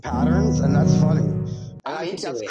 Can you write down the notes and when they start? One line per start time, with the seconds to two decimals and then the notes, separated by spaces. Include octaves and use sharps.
0.11 D#2 F#3 B3
0.49 A#1 G#2 B2 D3 D#3 F#3